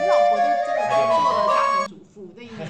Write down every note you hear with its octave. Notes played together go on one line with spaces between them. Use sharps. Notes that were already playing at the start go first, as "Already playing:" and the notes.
Already playing: D5 F5
C#5
D5
D#5
G#5
E5 C#6
E5 B5
D#5 C6
C#5 C#6 D6